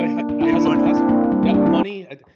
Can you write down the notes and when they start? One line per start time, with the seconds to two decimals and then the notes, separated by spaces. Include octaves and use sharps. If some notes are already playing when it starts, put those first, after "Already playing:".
Already playing: A#3 D4
0.29 D4
0.41 E4
0.52 A#3 D4
0.66 C4
0.75 A#3 D4
0.86 A#3 D4
0.97 C4 E4
1.09 A#3 D4
1.24 C4
1.32 G3 A#3
1.43 G3 A#3
1.54 A#3 D4
1.66 C4 E4